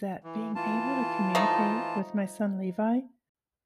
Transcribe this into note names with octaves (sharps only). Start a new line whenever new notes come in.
E3
E3 F4 A5
F3 A3 D#4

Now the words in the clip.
that being able to communicate with my son Levi,